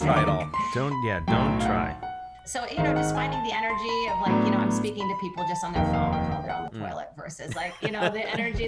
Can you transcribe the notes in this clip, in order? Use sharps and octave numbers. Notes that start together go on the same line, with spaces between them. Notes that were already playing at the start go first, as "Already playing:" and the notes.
Already playing: D#2 D3 F#3 A#3
D6
C6
B5
B1 A2 F#3 G5
F5
F#5
F#5
G#1 G#2 D#3 F5
F#5
G#5
A5
A5
C6
B5
A#5
A2 F#3 B3 D4
B5
A5
F1 D#2 D#3 G5
F5
G5
G5
F#5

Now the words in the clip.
Try it all. Don't, yeah, don't try. so you know just finding the energy of like you know i'm speaking to people just on their phones while they're on the toilet versus like you know the energy